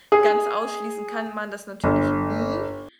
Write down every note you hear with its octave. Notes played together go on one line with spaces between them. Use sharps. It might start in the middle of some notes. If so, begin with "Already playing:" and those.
G#4
G1